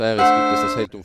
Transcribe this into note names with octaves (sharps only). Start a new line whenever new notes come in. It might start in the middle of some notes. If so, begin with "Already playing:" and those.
A3 D4 C5 E5 F#5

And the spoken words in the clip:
Aires gibt es das Heiligtum